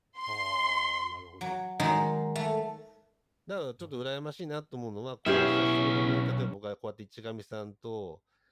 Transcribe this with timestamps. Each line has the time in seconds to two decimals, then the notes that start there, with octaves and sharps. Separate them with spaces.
0.19 C6
1.41 F#3
1.80 D#3 F#3 G#3 D#4
2.36 A3
5.26 B1 B3 C#4 E4 G4 G#4 E5 F5